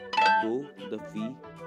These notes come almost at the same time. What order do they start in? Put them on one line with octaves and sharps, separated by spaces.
B5 A5 E5 G6